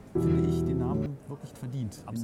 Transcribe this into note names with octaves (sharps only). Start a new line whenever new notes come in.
E2 B2 G3 E4 G4
A2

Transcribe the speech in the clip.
finde ich den Namen wirklich verdient Absolut.